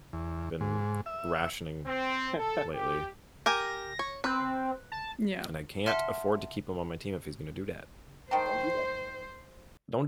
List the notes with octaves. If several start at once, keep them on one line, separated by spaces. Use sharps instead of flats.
E2
G#2
E5
C4
A4
G4
G4 A#4 G#5 A#6
C#5
C4 B4
A5
E5 F#5 A5 C6 F6
D#3 C5 G5 A5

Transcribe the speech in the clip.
been rationing lately. Yeah, and I can't afford to keep him on my team if he's going to do that. Don't do that. Don't